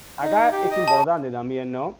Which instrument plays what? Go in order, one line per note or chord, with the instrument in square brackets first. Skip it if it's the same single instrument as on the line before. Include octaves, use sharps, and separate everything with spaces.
[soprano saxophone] D#4
G4
D#5
[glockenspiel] A5